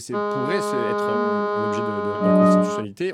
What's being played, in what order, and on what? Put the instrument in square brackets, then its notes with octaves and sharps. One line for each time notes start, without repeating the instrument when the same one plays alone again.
[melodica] G#3
[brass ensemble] F#3 D4 D#5